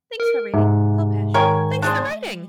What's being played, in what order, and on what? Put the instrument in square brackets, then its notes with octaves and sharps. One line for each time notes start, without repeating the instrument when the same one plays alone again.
[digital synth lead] A#4
[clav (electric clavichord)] G#2 [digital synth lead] C3
[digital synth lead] D#3 [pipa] A#4 C#5 G#5
[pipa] D4 G#4 C5